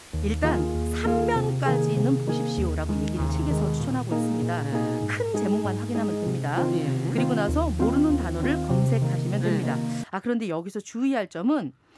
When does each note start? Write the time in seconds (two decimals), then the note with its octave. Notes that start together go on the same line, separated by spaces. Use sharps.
0.13 D#2
0.44 D#3 A#3 F4 G#4
0.75 D#2
1.05 D#3 A#3 F4 G#4
1.36 C3
1.66 D#3 A#3 G#4
1.97 C3
2.27 D#3 A#3 G#4
2.58 D#2
2.89 D#3 G#3
3.19 D#2
3.51 D#3 G#3
3.81 A#2
4.11 A#3 D#4 G#4
4.42 A#2
4.72 A#3 D#4 G#4
5.03 G#2
5.34 G#3 D#4 G#4
5.65 G#2
5.95 G#3 D#4 G#4
6.26 C3
6.57 D#3 C4 F4
6.88 C3
7.17 D#3 C4 F4
7.48 D#2
7.79 D#3 C4 F4
8.10 D#2
8.40 D#3 C4 F4
8.70 C3
9.02 D#3 A#3
9.33 C3
9.63 D#3 A#3